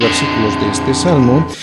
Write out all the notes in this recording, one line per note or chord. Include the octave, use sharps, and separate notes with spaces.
F2 D3